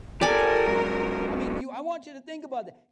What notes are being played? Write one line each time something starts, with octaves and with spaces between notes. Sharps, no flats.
G4 A4 A#4 D5 G#5
G#2 F#3